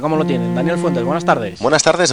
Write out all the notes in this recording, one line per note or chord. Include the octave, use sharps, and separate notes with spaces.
F3